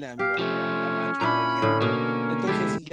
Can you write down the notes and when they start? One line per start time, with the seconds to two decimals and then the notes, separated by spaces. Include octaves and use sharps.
0.19 G4 F5
0.39 F3 A3 C#4
1.21 A#2 D4 E4 A#5 B5
1.62 A2 D3
1.82 B2 A#3
2.47 D2 G#3 E4 G4 A4